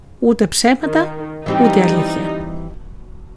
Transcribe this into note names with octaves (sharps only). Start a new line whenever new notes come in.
D#3
E3 G3 C4 D#4 G4